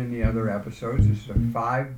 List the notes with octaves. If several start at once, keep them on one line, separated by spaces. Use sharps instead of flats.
A#2
G#2
A#2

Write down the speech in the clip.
in the other episodes, this is a five